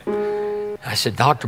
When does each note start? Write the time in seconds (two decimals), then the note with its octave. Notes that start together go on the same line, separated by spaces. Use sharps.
0.07 G#3